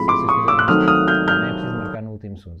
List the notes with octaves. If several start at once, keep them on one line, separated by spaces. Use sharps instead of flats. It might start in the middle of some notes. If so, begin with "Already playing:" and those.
Already playing: A2 F3 G#3 C4 B5
C6 D6
C#6 D#6
D6 E6
F#6
D#3 F#3 A3 C4 D#6 F6
D#6 F6
F6 G6
F6 G6